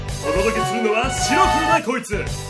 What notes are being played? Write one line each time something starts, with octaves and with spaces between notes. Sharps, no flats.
C#5
F#4
F#5
D#5 A5